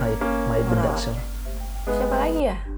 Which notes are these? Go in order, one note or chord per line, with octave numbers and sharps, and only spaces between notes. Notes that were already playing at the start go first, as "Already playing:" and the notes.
Already playing: A#3 C#4
A#3 C#4
G#3 B3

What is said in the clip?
Mayit Mayit. Dark Soul Siapa lagi ya?